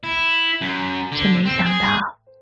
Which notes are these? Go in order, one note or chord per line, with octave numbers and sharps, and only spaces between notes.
E4
F#2
D3
C4
G#4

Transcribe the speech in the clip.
却没想到